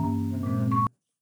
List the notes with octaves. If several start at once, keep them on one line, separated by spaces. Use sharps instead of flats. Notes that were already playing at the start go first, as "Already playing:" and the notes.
Already playing: G2 E3 A#3 C#4 A#5
A#2 G#3 C4
C#6